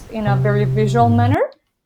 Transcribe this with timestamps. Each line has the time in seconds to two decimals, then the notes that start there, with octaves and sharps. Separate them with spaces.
0.27 C3
1.01 A2
1.07 G#2